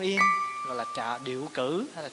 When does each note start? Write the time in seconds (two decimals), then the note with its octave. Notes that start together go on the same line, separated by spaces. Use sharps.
0.17 D6 B6 C#7